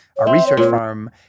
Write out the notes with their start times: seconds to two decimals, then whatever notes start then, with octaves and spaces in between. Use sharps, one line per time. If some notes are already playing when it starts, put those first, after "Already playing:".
0.17 C#5
0.26 C4 E5
0.47 C#5
0.57 A#2 C#5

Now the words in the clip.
our research farm